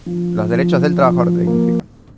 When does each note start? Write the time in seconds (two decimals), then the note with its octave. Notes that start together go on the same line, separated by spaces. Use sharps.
0.06 F3
0.53 F3
1.00 F3
1.47 A#3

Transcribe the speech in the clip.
Los derechos del trabajador te dignifican.